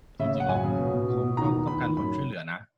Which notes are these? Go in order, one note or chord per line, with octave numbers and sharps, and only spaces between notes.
C#3 E5
C#3
F#5
F#2 G#5
C#3
B2
B2
B2
B2
D#3 A#5
E2
D#3 B5
D#3
F#2 B5